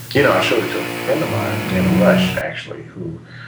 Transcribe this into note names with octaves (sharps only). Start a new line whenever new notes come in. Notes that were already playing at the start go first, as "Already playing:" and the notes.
F3 D4
G#2
B1 F#2 C3 F#3